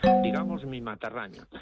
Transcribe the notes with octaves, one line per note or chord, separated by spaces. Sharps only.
G3 B3 C5 F#5